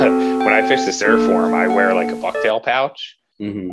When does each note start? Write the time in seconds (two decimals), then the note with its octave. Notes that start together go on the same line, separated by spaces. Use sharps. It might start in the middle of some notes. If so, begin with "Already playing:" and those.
Already playing: C4 F#4 A4
0.41 G5
1.05 A#3 D4 A4
1.70 F#5
2.35 A4 D5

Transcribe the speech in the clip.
when I fish the surf form, I wear like a bucktail pouch, Mhm.